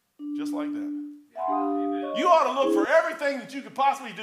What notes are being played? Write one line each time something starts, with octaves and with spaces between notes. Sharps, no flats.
D4
E5 F#5 G#5 B5 C6
D4 G4 F5 D#6
C#5 D#5 C#6
E5
C4 D4 E4 G#4 C5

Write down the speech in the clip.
Just like that. You ought to look for everything that you could possibly do.